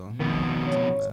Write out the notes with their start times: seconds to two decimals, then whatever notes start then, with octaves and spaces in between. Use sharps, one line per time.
0.20 F2 B2 D#3
0.67 C#5